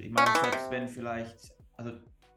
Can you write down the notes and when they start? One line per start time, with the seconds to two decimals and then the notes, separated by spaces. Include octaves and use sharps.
0.18 C#4
0.26 A3
0.35 E3
0.44 B3
0.52 C3